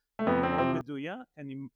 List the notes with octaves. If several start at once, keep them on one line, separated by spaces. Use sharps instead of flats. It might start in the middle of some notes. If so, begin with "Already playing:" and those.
A3
F2 B3
C4
C3 F3 C4